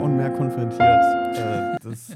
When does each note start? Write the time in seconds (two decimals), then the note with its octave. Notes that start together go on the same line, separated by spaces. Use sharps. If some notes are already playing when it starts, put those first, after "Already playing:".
Already playing: A#2 F3 C4
0.80 F5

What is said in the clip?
und mehr konfrontiert. Äh, das